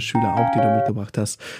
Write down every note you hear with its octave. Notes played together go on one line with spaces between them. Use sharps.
C#4 G5 A#5
C#4 F5 G#5
G4 C#5 F5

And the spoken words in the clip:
Schüler auch, die du mitgebracht hast,